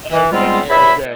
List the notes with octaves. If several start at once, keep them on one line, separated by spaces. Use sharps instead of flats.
E3
G#2 G3 G#3 B3 C4 F4
E2 C#5 E5 B5